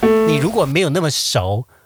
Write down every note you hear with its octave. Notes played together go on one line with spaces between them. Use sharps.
A3